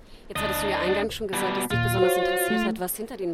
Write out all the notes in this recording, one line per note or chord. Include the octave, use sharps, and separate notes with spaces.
D2 D4 D#5
B2 G3
D#2 A#2 F4
F#4 C5 C#5
A3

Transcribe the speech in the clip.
Jetzt hattest du ja eingangs schon gesagt, dass dich besonders interessiert hat, was hinter den